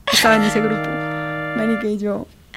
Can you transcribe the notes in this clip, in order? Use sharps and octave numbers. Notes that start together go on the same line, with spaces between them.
D#3 D5 F5 A5 E6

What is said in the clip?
estaba en ese grupo. Manica y yo,